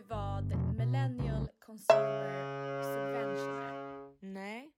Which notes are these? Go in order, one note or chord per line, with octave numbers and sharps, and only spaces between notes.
G1
E2 B2 F3
B2
B1 C#3
C#3 E5